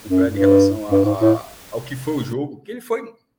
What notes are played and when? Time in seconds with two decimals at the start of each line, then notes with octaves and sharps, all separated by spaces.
0.09 F#2
0.29 G2
0.91 G2
1.05 G#2
1.21 A2